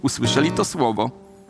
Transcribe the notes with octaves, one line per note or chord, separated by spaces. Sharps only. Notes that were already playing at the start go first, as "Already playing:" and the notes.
A#2 F#3 D4 D#4 F#4 G#4